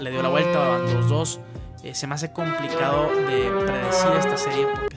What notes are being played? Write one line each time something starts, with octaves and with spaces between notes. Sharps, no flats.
F3 C5
A#2
E4
E3
G4
G3
F#3
G#4
G#4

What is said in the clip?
le dio la vuelta, ahora van 2-2. Eh, se me hace complicado de predecir esta serie porque